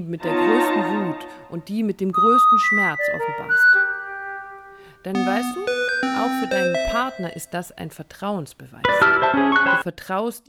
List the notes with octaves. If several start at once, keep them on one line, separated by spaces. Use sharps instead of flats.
B3 D#4 F4 C#5 A5 A#5
D#6
B6
D5
A#4
F#6
G4
B3
B4
G6
C4
C5
E5
B4 D5
E4 G4 A5 E6 F6
C5 E5 A5
C#4 G#4
C#6 F#6
C5 C#5 G5 B5 C6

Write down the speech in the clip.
mit der größten Wut und die mit dem größten Schmerz offenbarst. Denn weißt du, auch für deinen Partner ist das ein Vertrauensbeweis. Du vertraust